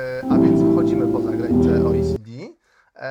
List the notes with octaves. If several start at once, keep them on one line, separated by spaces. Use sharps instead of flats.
C4
B1 A2 E3 G3 D4
E4
F4
E1 E2 B2 G3